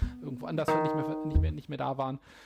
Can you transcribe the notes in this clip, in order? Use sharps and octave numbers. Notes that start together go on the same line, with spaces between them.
B3
C#3
D#3
E2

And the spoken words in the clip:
irgendwo anders nicht mehr, nicht mehr, nicht mehr da waren.